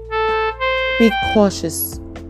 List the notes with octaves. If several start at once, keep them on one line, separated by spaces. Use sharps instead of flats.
A4
C5
G5